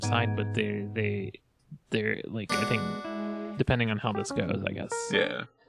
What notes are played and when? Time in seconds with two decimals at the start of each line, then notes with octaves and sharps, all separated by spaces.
0.02 G#2 B3 G#6 D7 D#7
2.50 G#3 B3 D4 F#4
3.05 G#3 E4
4.15 G4
4.31 C#4
4.50 G2
4.92 A#4
5.14 D4